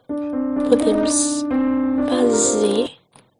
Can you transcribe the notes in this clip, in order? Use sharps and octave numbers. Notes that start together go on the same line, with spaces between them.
D4
C4
D4
D4
D#4
D#4
D4
C4
D4
F4
G4
A#4
C5